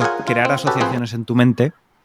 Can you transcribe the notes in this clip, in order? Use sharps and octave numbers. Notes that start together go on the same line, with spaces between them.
F4 G#4 A#4 C#5 F#5 G#5
F4
C4
C#4 F#4 G4 A4 B4
F3 C4 G#4 B4 C5